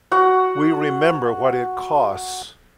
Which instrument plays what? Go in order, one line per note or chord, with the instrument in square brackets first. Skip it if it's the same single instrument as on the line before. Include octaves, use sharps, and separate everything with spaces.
[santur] F#4 F#5